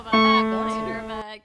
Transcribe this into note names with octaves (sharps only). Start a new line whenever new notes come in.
A3 C#6